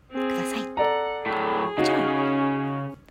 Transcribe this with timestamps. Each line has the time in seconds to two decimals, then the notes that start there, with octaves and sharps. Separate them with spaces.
0.12 C4 G#4
0.77 A4 D5 F#5 A#5
1.26 A2 F#3 G#4
1.78 C#3 C#4 D#4 F#4